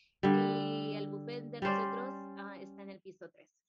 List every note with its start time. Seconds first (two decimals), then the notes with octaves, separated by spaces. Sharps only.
0.23 D3 G3
1.62 G3 C#4 C5 D5